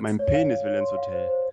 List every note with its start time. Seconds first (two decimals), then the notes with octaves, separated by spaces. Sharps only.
0.19 C#5
0.34 F5
0.49 F5
0.66 C#5
0.81 C6
0.97 F5
1.12 C5
1.29 C5